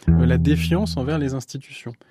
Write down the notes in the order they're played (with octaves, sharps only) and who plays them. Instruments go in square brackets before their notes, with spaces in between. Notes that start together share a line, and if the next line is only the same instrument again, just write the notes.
[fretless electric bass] E2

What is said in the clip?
euh, la défiance envers les institutions